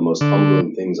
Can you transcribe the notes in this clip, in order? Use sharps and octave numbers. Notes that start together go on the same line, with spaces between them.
D3